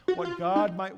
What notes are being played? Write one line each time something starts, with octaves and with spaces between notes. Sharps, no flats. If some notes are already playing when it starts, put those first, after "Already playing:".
F#4
F4
D#4